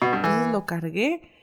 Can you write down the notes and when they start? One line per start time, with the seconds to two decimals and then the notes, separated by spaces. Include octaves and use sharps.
0.02 B2
0.13 G2
0.24 E3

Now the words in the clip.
Entonces lo cargué